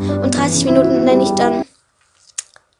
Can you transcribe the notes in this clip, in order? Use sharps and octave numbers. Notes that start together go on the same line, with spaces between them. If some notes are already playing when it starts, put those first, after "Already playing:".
Already playing: G2 B3
D4
B3
E3
C#3
E4
F#4
B3
G3
G3
E4